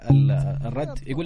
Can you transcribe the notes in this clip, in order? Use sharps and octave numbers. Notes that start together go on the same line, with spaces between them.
C#3